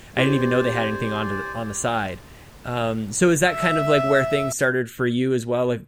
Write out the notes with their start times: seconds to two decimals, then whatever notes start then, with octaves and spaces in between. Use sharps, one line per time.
0.17 C4 E4 G4 C5 D5 G#5
3.49 E5